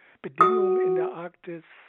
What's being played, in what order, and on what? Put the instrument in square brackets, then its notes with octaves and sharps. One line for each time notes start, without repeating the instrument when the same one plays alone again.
[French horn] F#4 [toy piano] D#6